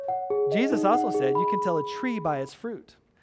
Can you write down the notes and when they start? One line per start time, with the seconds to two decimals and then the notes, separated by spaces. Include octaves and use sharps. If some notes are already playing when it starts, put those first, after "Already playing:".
Already playing: C#5
0.08 F#5
0.30 G#4
0.52 D#5
0.72 D#4
0.94 F#5
1.14 G#4
1.35 B5